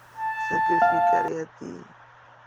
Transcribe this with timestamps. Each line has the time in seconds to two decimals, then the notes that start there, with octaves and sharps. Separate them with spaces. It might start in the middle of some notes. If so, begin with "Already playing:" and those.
0.17 A5
0.82 F5